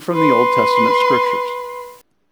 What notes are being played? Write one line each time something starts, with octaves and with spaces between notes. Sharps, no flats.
B4 C6